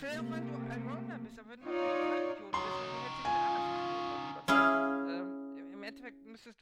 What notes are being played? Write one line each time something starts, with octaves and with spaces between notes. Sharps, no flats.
C3 A3 A#3
D#4 F4 C#5 D5
F#3 C#4 D#4 C6
F4 G#5
C#4 E4 G#4 F5